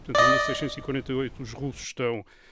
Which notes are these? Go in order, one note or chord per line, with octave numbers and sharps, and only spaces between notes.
D5 D#5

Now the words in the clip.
Portanto, em 1648 os russos estão